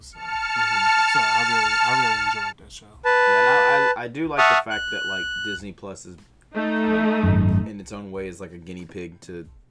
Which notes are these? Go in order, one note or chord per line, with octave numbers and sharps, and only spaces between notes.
A5 F6 C#7
B4 A5
E5 F#5 A5 C#6 D#6 F6
F#6
A3 D#4
G#1 F#2